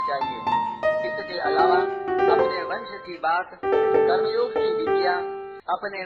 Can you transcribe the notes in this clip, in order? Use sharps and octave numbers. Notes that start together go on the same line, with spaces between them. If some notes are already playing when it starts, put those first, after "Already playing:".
Already playing: C6
A5
A5
A#5
D#5
G4
F#4
G4
F#4
G4
A4
C5
G4
A4
G4
A4
A4
G4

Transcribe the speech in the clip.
चाहिए। इसके अलावा अपने वंश की बात, कर्मयोग की विद्या अपने